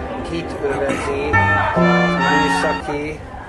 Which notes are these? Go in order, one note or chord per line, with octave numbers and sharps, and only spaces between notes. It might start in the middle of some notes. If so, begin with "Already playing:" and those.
G2 A4 D#5
F3 F4 D5
C#4 A#5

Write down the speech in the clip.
kit övezi a műszaki